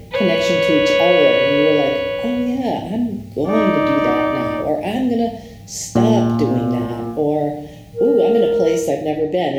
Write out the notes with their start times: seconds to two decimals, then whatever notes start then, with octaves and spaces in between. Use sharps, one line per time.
0.12 B4 C#5
3.47 D#4 D5
5.95 A#2
7.95 A#4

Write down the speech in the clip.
connection to each other, you were like, oh yeah, I'm going to do that now, or I'm going to stop doing that, or ooh, I'm in a place I've never been.